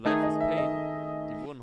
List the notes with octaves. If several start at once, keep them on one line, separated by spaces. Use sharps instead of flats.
D#3 A3 D#4 G#4
D#5
E5
D#5